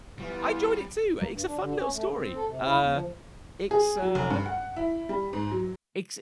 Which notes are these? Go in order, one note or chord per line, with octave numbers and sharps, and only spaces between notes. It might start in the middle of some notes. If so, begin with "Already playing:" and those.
E3 G3 B3 F4
A#3
G2
D4
D3
C#4
A3
C4
A4
C3
E4
E2
F3
G#4
F#3
F1
G2
F#5
E4
G3
G#2
F#3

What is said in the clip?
I enjoyed it too. It's a fun little story. Uh it's uh it's